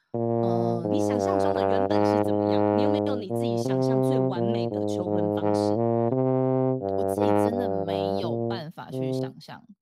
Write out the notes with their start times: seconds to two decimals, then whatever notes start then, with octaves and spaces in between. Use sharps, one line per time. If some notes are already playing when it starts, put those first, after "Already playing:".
0.14 A#2
0.84 G#2
1.19 G2
1.54 G2
1.90 G#2
2.25 G#2
3.30 A#2
3.65 C3
4.36 A#2
4.71 G#2
5.05 G#2
5.41 G#2
5.76 A#2
6.12 C3
6.81 G2
7.17 G#2
7.52 G2
7.87 G2
8.22 A#2
8.92 C3